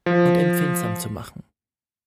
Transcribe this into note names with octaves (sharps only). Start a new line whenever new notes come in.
F3